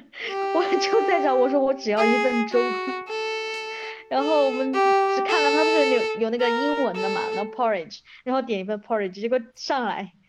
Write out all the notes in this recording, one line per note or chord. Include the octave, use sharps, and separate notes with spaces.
G4
G#4
F#4
A4
A4
G4
A4
A#4
A4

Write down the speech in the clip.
我就在找我说我只要一份粥，然后我们只看到他不是有有那个英文的嘛，然后 porridge，然后点一份 porridge，结果上来